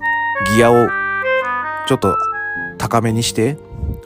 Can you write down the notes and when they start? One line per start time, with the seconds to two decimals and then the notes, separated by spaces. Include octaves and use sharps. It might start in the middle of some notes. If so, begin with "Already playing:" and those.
0.02 A#5
0.35 C#5
0.72 A4
0.87 G4
1.23 C5
1.42 B3
1.63 D#4
2.03 E6
2.33 G#5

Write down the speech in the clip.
ギアをちょっと高めにして